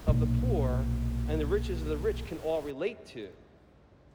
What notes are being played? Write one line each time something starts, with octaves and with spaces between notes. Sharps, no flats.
B1 A#2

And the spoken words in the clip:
of the poor and the richest of the rich can all relate to.